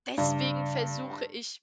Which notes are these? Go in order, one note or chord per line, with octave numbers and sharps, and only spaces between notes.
G2 C#3 D5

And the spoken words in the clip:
deswegen versuche ich